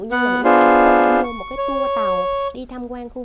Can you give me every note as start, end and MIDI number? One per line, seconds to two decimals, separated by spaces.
0.12 0.41 59
0.12 0.41 78
0.44 1.20 59
0.44 1.20 62
0.44 1.20 65
0.44 1.20 68
0.44 1.20 72
1.24 1.57 85
1.58 2.48 73